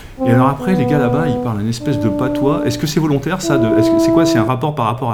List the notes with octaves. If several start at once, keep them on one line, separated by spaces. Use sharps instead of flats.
C4
B3
D4
E4